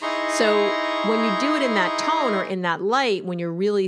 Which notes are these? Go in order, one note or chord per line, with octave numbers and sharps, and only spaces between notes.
D#4 E4 G#4 A#5 C6 C#6